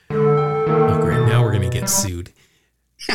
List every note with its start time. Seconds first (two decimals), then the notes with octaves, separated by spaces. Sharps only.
0.10 D3 G#3 A4
0.37 G5
0.67 D#3 A3 A#3 E4
1.12 B2 A6
1.82 G3